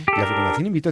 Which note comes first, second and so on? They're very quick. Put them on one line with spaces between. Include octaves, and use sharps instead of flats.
G4 A4 D4 A#4